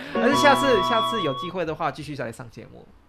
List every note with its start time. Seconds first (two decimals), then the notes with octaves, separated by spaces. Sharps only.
0.15 A#3 F#4 C#5
0.32 B2 E4 B5 C#6